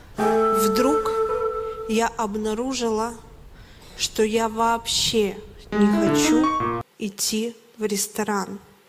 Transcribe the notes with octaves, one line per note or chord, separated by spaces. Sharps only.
A3 G#4 A4 G5
B4
G#3
E4
D3
D#4
C#6
A#2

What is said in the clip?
вдруг я обнаружила, что я вообще не хочу идти в ресторан,